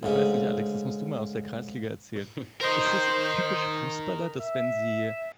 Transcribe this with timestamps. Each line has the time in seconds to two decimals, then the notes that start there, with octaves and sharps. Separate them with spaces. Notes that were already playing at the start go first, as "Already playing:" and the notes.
0.03 D2 G#2 C#3
2.61 A#4 C5 D#5
4.39 E5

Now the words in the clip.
Ich weiß nicht, Alex, das musst du mal aus der Kreisliga erzählen. ist das typisch Fußballer, dass wenn sie